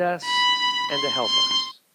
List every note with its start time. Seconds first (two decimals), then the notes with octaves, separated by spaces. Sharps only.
0.25 B5
0.91 C6
1.25 C6